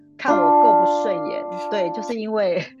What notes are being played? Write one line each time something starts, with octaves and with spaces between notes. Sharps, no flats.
D4 F4